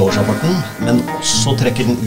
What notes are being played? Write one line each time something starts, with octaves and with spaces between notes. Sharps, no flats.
A2 C3 G#3
F3 D4
D#3
A#2 A3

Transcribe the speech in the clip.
årsrapporten, men også trekker den